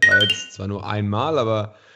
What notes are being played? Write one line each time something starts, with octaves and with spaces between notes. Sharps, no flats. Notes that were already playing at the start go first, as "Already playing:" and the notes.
A#6
F#6
G7
F7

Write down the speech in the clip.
War jetzt zwar nur einmal, aber